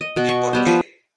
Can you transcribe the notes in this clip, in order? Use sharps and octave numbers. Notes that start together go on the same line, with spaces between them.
D#5
B2 B3
C#6
G3 B3 C5
F3